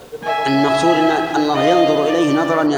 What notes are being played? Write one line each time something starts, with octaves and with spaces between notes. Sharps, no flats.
E5 G#5
D#5 F5
D5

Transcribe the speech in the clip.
بالنظر؟ المقصود أن الله ينظر إليه نظرا